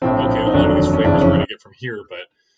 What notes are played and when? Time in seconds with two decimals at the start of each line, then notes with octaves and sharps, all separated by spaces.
0.02 A#1 A2 F3 C4
0.46 D#4
0.53 F1 D#2 D3 F#3 D4
0.93 C#4
1.04 F#1 F2 C#3 E3 D4
1.21 C#4